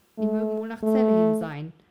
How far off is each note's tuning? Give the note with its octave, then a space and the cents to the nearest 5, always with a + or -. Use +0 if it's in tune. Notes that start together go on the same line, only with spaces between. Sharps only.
A3 -30
A3 -15